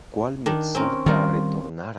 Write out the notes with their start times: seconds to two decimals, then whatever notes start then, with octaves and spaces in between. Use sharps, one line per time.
0.46 D#3 D4
0.75 C4 C#4 A#4
1.06 D#3 G3 F4 A#4